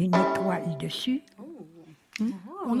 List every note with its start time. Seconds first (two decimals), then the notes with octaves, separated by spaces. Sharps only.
0.13 G3 C#4 E4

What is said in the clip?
une étoile dessus. On